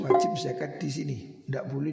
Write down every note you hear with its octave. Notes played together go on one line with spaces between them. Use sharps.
F#4 F5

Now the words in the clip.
wajib zakat di sini. Tidak boleh